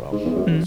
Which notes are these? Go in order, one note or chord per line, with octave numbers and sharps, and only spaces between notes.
G#2
E2
F#2